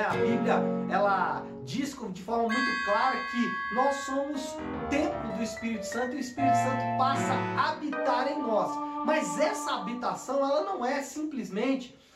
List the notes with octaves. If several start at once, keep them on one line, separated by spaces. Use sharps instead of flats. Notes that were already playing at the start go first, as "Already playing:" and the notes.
C#3 F#3 A#3
C#6 G6 G#6 B6 C7 G7
D#4
F1
D#2
D5
D2
E5
B6
D5
A#6
A#2 C4 A4 E5 F5
A2 F#3 A4 B4
D4 B4 D#5 G5 D6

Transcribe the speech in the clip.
A Bíblia ela diz de forma muito clara que nós somos templo do Espírito Santo e o Espírito Santo passa a habitar em nós. Mas essa habitação ela não é simplesmente